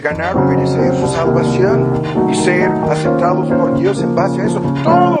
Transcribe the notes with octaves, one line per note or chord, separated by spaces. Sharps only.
F2
C#3 F#3 C4
F2
C#3 F#3 C4
C2
C3 D#3 A#3
C2
C3 D#3 A#3
D#3
F#3 A3 D#4 F#4
D#3
F#3 A3 D#4 F#4
D#3
A#3 C#4 F4 C5
D#3
A#3 C#4 F4 C5
C#3
F3 A#3
C#3
F3 A#3
C#3
F3 A3 C#4 F4